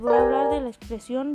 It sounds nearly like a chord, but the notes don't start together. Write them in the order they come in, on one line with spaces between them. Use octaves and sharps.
D5 A#4 G#5 A#5 G4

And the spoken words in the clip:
voy a hablar de la expresión